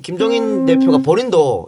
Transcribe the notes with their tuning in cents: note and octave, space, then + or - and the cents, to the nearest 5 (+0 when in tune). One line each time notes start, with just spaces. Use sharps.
C4 +20